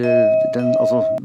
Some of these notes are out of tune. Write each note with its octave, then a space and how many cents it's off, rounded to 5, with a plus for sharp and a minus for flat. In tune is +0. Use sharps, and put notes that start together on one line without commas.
D#5 +35
D#5 +45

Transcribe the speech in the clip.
den, altså,